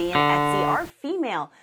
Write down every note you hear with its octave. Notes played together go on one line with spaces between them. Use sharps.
D3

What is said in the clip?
and Etsy are female.